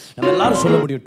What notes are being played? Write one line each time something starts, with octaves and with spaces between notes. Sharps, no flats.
F4 F#4 C#5
C2 D5
C6
E3 A#3 G#4 A#4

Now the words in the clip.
நம்ம எல்லாரும் சொல்ல முடியும்.